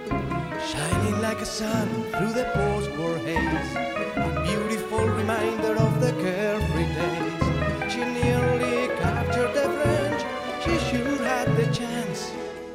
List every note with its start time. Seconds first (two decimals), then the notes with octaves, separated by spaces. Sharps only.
0.11 C#2 C3 G3 C#4 F4
0.31 F4
0.52 D#4
0.92 G2 G3 C4 F4
1.12 D#5
1.73 A#2 F3 A#3
2.14 F5
2.34 F5
2.54 C#2 C#3 G3
3.36 C#2 C#3 G3 C4 A#5
3.47 G5
3.56 G#5
3.76 F5
3.96 D#5
4.17 D#2 C#3 G#3 C#4 F5
4.37 D#5
4.48 C5
4.57 C#5
4.98 G2 F3 A#3 C5
5.08 G#4
5.18 G4
5.29 G4
5.38 F4
5.59 D#4
5.79 C3 D#3 A#3 C#4 D#4
6.60 D#2 C#3 F3
7.00 F4
7.20 G#4
7.41 D#2 C#3 G3 C4 C5
7.62 D#5
7.82 G5
8.02 G#5
8.22 F2 C3 D#3 A#3 G#5
8.43 G5
8.63 D#5
8.76 C#5
8.90 C#5
9.03 F2 C#3 F3 G#3 F5
9.16 G#5
9.30 F5
9.44 D#5
9.64 F4
9.85 A#2 G#3 C4 F4
9.98 G4
10.12 A#4
10.24 C5
10.65 C#2 C3 D#3 A#3 C#5
11.06 C#5
11.26 D#5
11.46 C3 D#3 G#3 C4 C#5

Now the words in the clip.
Shining like a sun through the post-war haze. A beautiful reminder of the carefree days. She nearly captured the French. She sure had the chance.